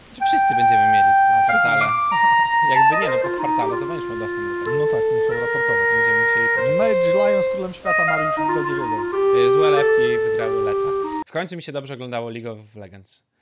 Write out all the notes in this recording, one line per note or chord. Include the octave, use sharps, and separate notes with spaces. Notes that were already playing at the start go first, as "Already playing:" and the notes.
G5
G5
F5
D6
A#5
A#5
A5
D#5
A#4
C5
F4
D#4
G4
F4
A4
A#4
C5
D#5
F5
D#5
D#4
F4
F4
D#4
F4
G4
A4
A4
G4
D#4